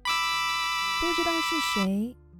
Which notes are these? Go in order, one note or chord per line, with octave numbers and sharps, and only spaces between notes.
B5 D6 E6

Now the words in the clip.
不知道是谁。